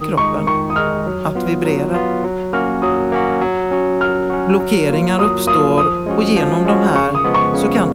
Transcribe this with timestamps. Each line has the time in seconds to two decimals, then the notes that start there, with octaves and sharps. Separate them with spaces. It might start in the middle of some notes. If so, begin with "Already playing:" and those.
Already playing: D#3 D#6
0.17 G#3 D#4 C#6
0.47 D#3 C#6
0.70 D#6
0.76 G#3 D#4 F6
1.06 F#3
1.35 B3 F4
1.65 F#3
1.94 B3 F4
2.24 F#3
2.53 A#3 C#4 F#4 F6
2.82 F#3 D#6
3.12 A#3 C#4 F#4
3.41 F#3
3.71 C#4 F#4
4.01 F#3 F6
4.30 C#4 F#4
4.60 F#3
4.89 A#3 F4
5.18 F#3 D#6
5.47 A#3 F4 D#6
5.78 F3 D#6
6.06 G#3 C#4 F#4
6.37 F3
6.65 G#3 C#4 F#4
6.95 C#3 C#6
7.15 D#6
7.24 F3 G#3 B3
7.34 C#6
7.54 C#3